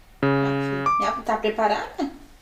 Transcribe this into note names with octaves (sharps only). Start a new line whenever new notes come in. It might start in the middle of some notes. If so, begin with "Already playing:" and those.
C#3
D6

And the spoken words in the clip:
Aqui. Tá preparada?